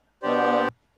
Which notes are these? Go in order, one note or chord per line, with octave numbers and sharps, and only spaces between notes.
B3 D4 G4 C5 D5